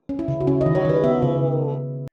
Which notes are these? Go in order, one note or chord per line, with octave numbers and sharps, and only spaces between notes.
C#4
E4
C#3
F#4
C#4 E4
D#5
D#3
C#5
D#3 B4
B3 E5
C#3